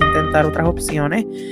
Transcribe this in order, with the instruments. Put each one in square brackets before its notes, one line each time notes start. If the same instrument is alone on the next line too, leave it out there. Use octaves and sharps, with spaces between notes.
[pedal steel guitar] D#5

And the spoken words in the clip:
intentar otras opciones.